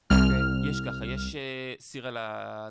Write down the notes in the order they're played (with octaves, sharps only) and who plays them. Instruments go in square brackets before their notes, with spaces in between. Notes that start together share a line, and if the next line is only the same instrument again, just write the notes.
[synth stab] C2 F6